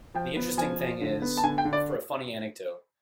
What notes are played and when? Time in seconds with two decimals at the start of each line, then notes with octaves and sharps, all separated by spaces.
0.14 F3 G5
0.37 B3
0.57 F3 G#5
0.79 F3
1.01 D3
1.22 B3
1.37 A5
1.44 D3 G#5
1.58 G5
1.65 D3
1.73 D5